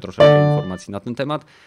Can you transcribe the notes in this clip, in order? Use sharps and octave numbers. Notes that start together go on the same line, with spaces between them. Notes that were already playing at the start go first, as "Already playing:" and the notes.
D3 D5